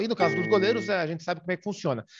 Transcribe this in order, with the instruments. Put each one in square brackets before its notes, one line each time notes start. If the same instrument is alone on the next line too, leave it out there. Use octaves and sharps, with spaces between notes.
[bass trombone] A2 [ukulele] G4 [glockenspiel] A#6 C#7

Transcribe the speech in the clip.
E no caso dos goleiros, é, a gente sabe como é que funciona.